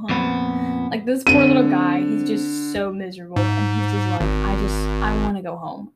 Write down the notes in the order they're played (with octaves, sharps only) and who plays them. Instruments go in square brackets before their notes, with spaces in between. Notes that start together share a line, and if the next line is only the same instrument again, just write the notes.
[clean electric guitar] F2 A#2 B3
[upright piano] D3 [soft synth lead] C4 [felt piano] D#7
[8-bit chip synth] G#2
G#1